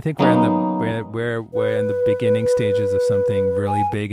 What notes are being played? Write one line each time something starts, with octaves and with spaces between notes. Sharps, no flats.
D#3 F#3 A#3 B3 C#4 D#4
B4
G#5